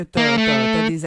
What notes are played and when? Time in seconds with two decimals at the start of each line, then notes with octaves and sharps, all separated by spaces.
0.17 A#3
0.38 A3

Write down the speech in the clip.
tu as, des